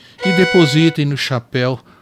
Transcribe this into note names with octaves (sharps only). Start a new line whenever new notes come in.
B4 F#5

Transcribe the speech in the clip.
e depositem no chapéu